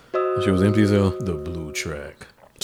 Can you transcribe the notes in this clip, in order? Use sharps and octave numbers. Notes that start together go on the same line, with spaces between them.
F#4 C5 D#5 D#6 E6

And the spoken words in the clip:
She was empty as hell. The blue track.